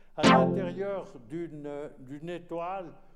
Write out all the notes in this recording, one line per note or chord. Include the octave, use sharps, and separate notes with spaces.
C3 F3 G3 A3 C4